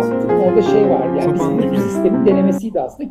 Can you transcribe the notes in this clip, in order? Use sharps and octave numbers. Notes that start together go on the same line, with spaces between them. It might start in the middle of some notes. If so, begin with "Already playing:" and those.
Already playing: A#2 G#3 F4 A#4
C4
F3 G#4
F4
C#3 G4
C4
F3
F4
C#3
C4
G3
E4
C3
C#4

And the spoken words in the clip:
yaptım. Orada şey vardı yani Çoban'daki, bir, bir evet. sistemin denemesiydi aslında.